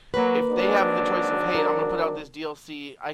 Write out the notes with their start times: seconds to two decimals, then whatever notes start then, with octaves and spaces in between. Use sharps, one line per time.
0.14 F#3 A#3 B4
0.48 G#1 F#3 D4
1.55 A#4